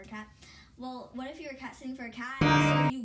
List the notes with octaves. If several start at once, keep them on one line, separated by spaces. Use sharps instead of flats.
D3 A#3 D#4